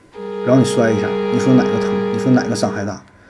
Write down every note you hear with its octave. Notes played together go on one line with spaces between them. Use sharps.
G3 G#4 A#4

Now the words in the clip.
然后你摔一下，你说哪个疼？你说哪个伤害大？